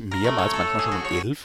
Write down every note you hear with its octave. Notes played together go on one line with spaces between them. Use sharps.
A#4
A3
C#5
A4
G#4
F#4
C#5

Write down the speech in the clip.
mehrmals, manchmal schon um elf